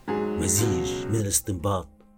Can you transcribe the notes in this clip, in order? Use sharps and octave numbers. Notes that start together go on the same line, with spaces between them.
G#2 F#3 G#4
C#2 B2 F#3